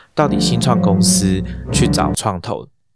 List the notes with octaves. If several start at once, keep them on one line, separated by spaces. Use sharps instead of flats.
C#2 D3 F3 G3 A3
F#2 A2 F3 F#3
B1 G#2
C#2 A2 D3 E3 F#3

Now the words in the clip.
到底新创公司去找创投，